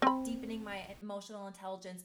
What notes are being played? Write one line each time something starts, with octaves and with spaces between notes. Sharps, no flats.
C4 B5